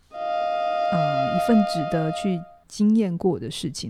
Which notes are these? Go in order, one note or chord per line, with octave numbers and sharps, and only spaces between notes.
D#5 F5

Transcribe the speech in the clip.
呃，一份值得去经验过的事情。